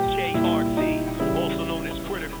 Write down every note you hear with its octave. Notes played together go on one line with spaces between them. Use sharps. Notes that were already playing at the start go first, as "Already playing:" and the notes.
Already playing: A#2 G3 G4
A#2 G3 E4
D#4
C#3 E3 G3 E4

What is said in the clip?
KRT, also known as Critical.